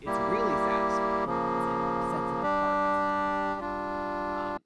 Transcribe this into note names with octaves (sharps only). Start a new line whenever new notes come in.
G3 A#3 E4 G4
C#3 F3 A#3
G3 D4 G4
G3 D4 F4